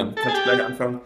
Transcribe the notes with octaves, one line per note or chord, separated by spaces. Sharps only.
A4
A5
G#4
G4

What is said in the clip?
dann kannst du gleich anfangen.